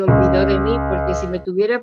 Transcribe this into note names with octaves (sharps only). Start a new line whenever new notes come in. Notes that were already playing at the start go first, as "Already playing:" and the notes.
C#2